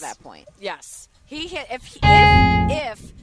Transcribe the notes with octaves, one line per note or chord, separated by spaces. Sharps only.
E1 C#2 C#3 A#3 G#4
A1 F2 G#2 C4